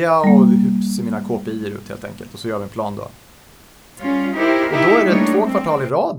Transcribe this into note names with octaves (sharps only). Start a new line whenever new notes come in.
G3 A#3
G3 C#4 F4
D#4 E4 G4 A#4 C5
D#4 E4 G4 E5
G3 A3 A#3 D4 D#4 C#5
C4